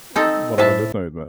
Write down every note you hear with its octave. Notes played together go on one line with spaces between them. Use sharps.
C4 D#4 A4
A2 C5 E5 A5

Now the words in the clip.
vara väldigt nöjd med.